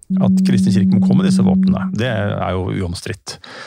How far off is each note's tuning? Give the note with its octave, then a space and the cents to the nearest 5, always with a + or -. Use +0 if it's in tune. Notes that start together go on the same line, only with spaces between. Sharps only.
F#3 +35